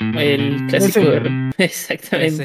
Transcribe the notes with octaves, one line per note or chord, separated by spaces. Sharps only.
A2
A#2
A#2
A#2
C3
C3
A#2
C3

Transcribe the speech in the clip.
El clásico Ese. de... Exactamente.